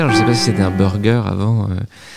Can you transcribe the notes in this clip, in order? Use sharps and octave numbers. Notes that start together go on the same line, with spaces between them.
F#3 E4 G4 C5 G5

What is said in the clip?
je ne sais pas si c'était un burger avant, euh,